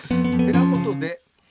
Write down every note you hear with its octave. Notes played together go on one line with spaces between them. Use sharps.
F2 B3
B3
F2
B3
F3 C#4
C#3